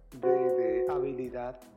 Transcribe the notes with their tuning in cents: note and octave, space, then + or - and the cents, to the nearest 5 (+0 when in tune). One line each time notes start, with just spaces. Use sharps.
F#4 +0 C5 -30